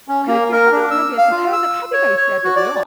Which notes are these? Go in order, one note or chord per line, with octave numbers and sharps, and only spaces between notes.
C#4
A#3
A#4
D4
E6
F5
F4
E6
C#5
C#5
F#4
D5